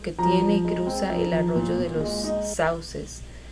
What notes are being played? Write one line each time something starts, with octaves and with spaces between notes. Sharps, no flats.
F3 A#5
F3
G#3
C4
F3
F3
A#2
A#2
G#3
D#4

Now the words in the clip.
que tiene y cruza el arroyo de los sauces.